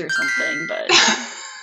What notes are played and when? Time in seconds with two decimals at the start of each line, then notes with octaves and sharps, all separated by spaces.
0.09 G6
0.16 F6
0.22 C7
0.28 B6